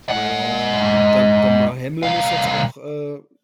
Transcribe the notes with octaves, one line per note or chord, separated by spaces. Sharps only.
G#3 F#5
C2 F5